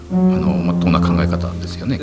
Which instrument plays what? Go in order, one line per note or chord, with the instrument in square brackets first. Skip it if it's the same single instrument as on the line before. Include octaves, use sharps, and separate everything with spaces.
[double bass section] F#3
F2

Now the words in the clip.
あのまっとうな考え方ですよね。